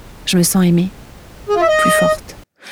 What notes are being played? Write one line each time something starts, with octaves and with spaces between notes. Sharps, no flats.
G#4
F4
E5
D#5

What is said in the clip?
Je me sens aimée, plus forte.